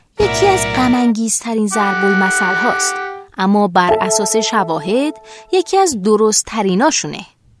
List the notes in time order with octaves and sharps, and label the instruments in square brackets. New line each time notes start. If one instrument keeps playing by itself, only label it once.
[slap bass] B1 A2 F#3 [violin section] E4 E5 F#5 [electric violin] A#4 [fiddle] D5
[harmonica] G4 F#5 D6
[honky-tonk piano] A4 E5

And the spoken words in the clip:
یکی از غمانگیزترین ضرب المثل هاست اما بر اساس شواهد یکی از درست تریناشونه.